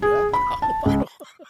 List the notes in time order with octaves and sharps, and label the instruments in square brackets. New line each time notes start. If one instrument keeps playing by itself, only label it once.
[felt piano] G#4
B5
A5
C#2